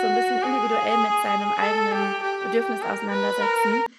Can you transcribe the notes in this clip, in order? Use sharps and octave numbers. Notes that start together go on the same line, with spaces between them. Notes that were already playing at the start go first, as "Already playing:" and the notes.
Already playing: F#4
G#4
A4
G4
G4
A#4
B4
A#4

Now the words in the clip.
so ein bisschen individuell mit seinem eigenen Bedürfnis auseinandersetzen,